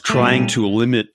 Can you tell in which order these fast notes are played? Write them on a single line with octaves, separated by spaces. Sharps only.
A3 A#2 G3 C#4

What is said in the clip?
trying to limit